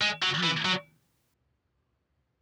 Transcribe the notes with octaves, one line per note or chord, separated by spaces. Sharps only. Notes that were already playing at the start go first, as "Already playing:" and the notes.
G#3
F#3
E3
F#3